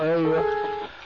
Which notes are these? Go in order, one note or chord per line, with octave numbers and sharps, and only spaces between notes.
A4
G#4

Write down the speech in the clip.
أيوة.